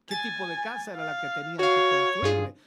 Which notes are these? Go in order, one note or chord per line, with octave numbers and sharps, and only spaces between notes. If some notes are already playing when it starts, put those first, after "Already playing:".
G#5 A6
F5
F#4 C#5 F5
G2 F4 G#4